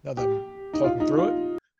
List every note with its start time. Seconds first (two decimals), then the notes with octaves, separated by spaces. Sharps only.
0.17 G4
0.73 D#4
0.84 F4
1.00 D#4
1.17 F4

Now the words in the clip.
Now that I'm talking through it,